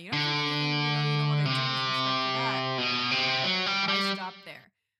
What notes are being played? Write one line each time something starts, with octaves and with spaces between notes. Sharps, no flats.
D3
C3
B2
C3
F#3
G3
G3